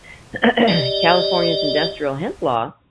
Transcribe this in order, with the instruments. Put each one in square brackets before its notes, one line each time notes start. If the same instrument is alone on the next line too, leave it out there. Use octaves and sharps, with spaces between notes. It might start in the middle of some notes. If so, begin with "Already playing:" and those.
[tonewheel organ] G4 D5 D#5